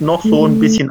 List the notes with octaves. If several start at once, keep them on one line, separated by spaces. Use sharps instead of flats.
A3